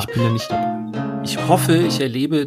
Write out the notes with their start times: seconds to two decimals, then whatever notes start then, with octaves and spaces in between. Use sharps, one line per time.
0.08 A#4
0.19 C5
0.29 C#5
0.40 D#5
0.50 A#2 A3 D#4 F4 F5
0.93 C#2 C#3 A3
1.37 C2 C3 F3 D#4 D#5
1.81 C3 D#3 A3 C4 D#4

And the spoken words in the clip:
Ich bin ja nicht dabei. Ich hoffe, ich erlebe